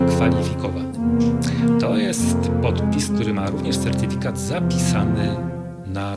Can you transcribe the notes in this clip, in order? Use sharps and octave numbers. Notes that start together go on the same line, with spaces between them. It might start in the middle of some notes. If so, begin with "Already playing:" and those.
Already playing: F2 C#3 C4
C4
E2 C3 A#3
A#3
A#3
F2 C3 A#3
G#3
G#3
F2 C3 G3
E2 C3 F3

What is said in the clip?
kwalifikowanym? To jest podpis, który ma również certyfikat zapisany na